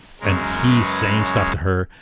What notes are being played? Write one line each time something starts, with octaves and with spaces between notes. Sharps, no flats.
F#2 C#3 G#3 A#4
B4
C#5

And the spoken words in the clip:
and he's saying stuff to her.